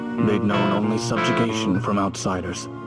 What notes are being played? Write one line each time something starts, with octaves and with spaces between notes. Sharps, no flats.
A#2
F3 A3 E4
A#2
F3 A3 E4
A2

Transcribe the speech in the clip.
They'd known only subjugation from outsiders.